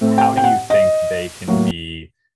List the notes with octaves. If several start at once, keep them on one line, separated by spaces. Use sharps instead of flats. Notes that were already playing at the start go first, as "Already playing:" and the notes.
Already playing: A2 A3 C4
G5
G5
F#5
D#5
A2 F#3 A#3